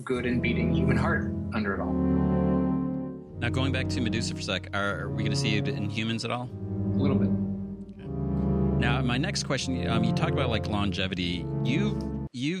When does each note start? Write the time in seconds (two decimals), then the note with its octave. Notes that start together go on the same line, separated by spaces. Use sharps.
0.13 F#1 E2 C3 E3 G#3
1.71 D#2 D3 F#3 A3 C4
3.28 F#1 F#2 D#3
4.86 E2 C#3 F3
6.42 G#1 F#2 D#3 G3
7.99 D2 C#3 E3 G3
9.56 F1 F2 D3 F3
11.14 C#2 C#3 E3 A3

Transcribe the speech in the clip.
good and beating human heart under it all. Now going back to Medusa for a sec, are, are we going to see it Inhumans at all? A little bit. Okay. Now, my next question: um, you talked about like longevity. You've you've